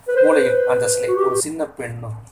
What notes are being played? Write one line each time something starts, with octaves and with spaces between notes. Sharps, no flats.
B4
C5
B4
F#4
G4